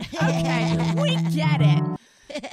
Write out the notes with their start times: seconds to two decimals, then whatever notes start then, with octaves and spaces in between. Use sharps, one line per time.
0.20 E3
1.43 D3
1.59 D3
1.75 F#3